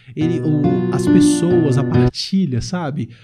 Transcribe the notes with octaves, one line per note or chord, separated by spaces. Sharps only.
B2
F#3 F4
D4
B2
B2